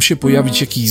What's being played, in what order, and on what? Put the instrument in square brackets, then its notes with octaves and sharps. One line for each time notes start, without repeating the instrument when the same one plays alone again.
[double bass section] G#3 B3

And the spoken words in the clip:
się pojawić jakiś